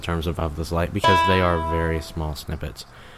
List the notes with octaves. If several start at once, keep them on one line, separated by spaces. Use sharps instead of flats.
E4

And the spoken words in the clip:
terms of of this light because they are very small snippets.